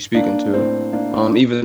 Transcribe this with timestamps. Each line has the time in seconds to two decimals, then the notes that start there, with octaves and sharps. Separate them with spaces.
0.15 A#3 D4
0.53 A2 C4
0.93 A#3 D4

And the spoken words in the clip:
speaking to, um, even